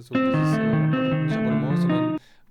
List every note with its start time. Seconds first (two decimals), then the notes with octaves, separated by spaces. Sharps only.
0.15 C4
0.34 D#3
0.53 A3
0.73 D#3
0.93 C4
1.12 D#3
1.31 A3
1.50 D3
1.70 F3
1.89 D#4